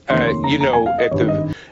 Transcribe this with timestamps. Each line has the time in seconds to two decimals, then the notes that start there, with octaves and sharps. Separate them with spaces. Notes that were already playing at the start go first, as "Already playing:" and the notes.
0.10 F1 D#2 D#3 A#3 C#4 C6
0.27 C6
0.44 A#5
0.61 A#5
0.73 G#5
0.86 F5
0.98 D#5
1.11 G#1 G2 D#3 C#5
1.28 D#5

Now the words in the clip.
Uh, you know, at the